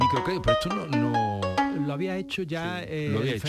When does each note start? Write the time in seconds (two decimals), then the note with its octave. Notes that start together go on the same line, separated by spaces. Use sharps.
0.01 B5
0.16 F#3
0.48 D#5
0.70 G4
0.93 D4
1.14 G#5
1.42 C#5
1.57 C#4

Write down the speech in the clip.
Microcrédito, pero esto no... no Lo había hecho ya Sí, eh, había el hecho.